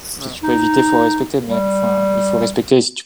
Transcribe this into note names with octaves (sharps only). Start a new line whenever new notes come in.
D#4
G3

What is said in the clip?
Si tu peux éviter, il faut respecter, mais enfin, il faut respecter et si tu